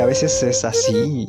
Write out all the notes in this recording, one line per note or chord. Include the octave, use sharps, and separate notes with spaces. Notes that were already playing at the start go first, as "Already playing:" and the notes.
Already playing: C5
A#4
C5
A#4